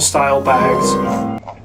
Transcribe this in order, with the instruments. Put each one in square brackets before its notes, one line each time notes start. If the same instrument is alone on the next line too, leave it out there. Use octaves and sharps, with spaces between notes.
[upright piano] G#3 C#4
[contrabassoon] F2 [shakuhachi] C6
[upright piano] C#2 F#3 B5 [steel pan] G#3
[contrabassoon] C2 [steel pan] G3 A#4 B4
[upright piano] A2 F5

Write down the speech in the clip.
style bags,